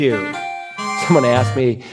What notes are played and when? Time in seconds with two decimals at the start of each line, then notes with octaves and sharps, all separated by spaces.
0.10 D4
0.33 F4 G5
0.78 G#3 C6 D6
1.35 G#2 D#3 A#4 D5 F5